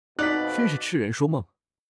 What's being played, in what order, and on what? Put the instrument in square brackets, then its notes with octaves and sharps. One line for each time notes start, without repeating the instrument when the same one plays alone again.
[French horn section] F2 B2 [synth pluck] D#4 [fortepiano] D5 [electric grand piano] F#6 B6